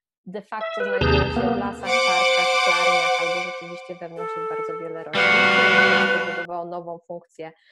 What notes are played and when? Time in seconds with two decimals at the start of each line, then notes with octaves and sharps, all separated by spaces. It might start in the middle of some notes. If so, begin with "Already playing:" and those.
0.61 E5
0.80 B4
1.01 D#2 C3 G#4 A5 A#5 G6
1.36 A#3 B3
1.87 C5 F#5 D6
4.17 A4
5.15 G3 F#4 B4 F5